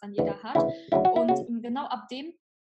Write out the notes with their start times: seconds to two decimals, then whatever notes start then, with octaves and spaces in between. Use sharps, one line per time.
0.18 D2 C#3 E3
0.55 D2 C#3 E3 E4
0.92 D2 C#3 F#3 E4
1.05 F#4
1.16 E4
1.28 C#3 F#4